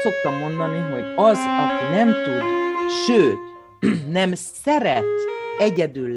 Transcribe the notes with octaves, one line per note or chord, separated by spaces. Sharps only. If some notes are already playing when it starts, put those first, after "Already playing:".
Already playing: C#5
C5
C#4
C4
C#4
C#4
F4
F4
G#4
A#4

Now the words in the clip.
szoktam mondani, hogy az, aki nem tud, sőt, nem szeret egyedül